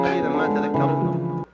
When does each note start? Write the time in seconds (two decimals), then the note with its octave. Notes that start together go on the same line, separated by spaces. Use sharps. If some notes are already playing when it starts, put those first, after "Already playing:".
Already playing: C#3 F3
0.20 B3
0.34 D3
0.47 G#3
0.74 C#3 E3
1.02 F3